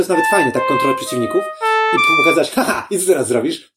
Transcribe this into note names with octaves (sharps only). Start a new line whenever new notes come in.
A5
C5
D#5
A4
D6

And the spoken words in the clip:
jest nawet fajne, tak kontrolować przeciwników i pokazać, haha, i co teraz zrobisz?